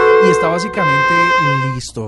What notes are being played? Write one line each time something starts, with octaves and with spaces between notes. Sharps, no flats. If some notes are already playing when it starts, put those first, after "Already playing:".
Already playing: F#4 A4 B4 C5
C5